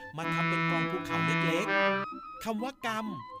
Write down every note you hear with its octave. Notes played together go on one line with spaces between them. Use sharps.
E3
E3
G3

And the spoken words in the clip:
มาทำเป็นกองภูเขาเล็กๆคำว่ากรรม